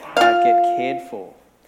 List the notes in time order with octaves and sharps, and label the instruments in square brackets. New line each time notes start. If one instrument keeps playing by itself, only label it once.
[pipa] F4 F5